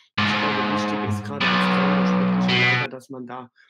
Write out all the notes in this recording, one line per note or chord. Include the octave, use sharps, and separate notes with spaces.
G#2
B1
B2